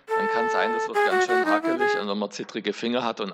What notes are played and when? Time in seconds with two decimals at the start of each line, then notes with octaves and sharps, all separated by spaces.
0.09 A4
0.94 G#4
1.10 F#4
1.28 F#4
1.45 D#4
1.62 E4
1.78 G#4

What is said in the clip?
dann kann sein, das wird ganz schön hakelig und wenn man zittrige Finger hat und